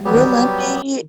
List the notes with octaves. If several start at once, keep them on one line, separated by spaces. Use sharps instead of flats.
F#3 G3 B3 G4